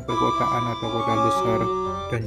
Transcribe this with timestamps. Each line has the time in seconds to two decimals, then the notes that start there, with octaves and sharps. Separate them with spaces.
0.09 E4 D6
0.34 E4
0.59 E4
0.83 C#4
0.99 C#6
1.09 C#4 D6
1.34 F#3
1.59 F#3
1.84 G3